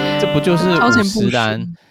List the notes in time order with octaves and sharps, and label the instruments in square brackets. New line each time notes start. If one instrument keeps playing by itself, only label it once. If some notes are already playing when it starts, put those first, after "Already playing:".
Already playing: [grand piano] D3 G3 C4 [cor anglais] D4
[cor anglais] D#4
F4
F4